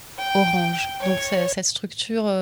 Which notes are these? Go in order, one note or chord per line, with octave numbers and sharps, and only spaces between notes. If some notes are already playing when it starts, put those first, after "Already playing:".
G5
C#5